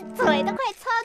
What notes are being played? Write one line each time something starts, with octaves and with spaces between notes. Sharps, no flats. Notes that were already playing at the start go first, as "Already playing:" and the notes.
Already playing: F#3 A3 D#4
F#3 A3 D#4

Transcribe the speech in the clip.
腿都快抽